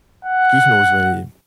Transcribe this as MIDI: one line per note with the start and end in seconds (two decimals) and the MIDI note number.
0.25 1.16 78